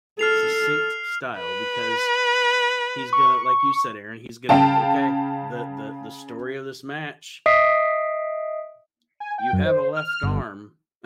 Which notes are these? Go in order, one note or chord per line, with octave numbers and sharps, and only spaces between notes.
A4 F6 C7 F7
B4
C#6
C#3 F5 G5 A5
D#5 E5 D#6 B6 C7 D7
G#5
G5
F#2
C5
F6
G1